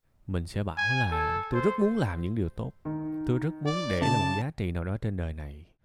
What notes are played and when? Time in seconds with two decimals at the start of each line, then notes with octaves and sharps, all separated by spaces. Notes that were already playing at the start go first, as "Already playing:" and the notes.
0.77 G#5
1.11 A4
1.53 C5
2.85 D#3
3.66 D5
4.01 C#3 A5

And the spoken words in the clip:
mình sẽ bảo là tôi rất muốn làm những điều tốt. Tôi rất muốn để là một giá trị nào đó trên đời này